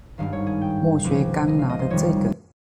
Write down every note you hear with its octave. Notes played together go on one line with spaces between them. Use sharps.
G#1 G2 D#3 F5
C#5
G#4
G5
C#2 C3 F3
D#5
F5
D#5
C5
F2 D#3 G3 C#5